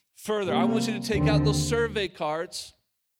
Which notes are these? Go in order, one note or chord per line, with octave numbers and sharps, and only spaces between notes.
C3 G3 A#3
D#2 D3 F3 C4